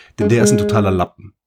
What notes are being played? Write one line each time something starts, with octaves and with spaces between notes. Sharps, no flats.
G#3
A#3
G#3